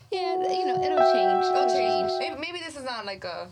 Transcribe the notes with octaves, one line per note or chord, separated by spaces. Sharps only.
F#4
E5 G5